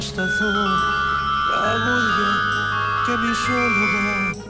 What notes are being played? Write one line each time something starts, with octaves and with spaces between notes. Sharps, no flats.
F#6
F#6
F6
E6
D6
D6
E6
F6
E6
F6
E6
G#6
G6
F#6
E6
D#6
F6
E6
C#6
D6
E6
G6
A6
C7
D7
D7
C#7